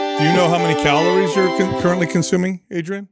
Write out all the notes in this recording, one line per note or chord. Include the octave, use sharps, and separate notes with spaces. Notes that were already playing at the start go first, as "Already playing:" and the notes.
Already playing: D4 G4
G5
D4 A4 G5
B5
C4 E4 G4 C6